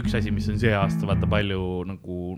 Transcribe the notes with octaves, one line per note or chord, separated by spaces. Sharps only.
F#1 G#3 A3
E3 A3
E2 A2 E3 G3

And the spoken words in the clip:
üks asi, mis on see aasta vaata palju nagu